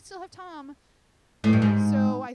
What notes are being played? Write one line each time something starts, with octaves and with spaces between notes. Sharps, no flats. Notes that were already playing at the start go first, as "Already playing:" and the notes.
A2
G2
G#2